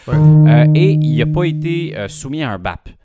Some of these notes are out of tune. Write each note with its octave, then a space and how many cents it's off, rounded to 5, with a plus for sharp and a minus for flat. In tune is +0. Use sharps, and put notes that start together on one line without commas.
D#3 -30